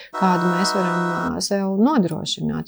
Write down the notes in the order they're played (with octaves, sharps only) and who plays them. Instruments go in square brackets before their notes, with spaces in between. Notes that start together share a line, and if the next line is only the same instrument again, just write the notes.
[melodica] D#4 F#4 B4 E5